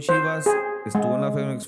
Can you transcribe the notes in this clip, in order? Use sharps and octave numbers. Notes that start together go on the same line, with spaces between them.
C5
G#4
G#3